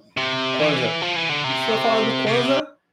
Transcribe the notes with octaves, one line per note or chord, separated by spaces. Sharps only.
C3
E3
F3
E3
D3
C3
C3